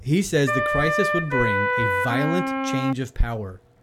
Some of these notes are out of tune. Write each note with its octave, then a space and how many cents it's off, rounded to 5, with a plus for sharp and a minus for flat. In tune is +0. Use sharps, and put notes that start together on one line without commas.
D5 +25
B4 +10
C4 +40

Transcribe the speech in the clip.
he says the crisis would bring a violent change of power,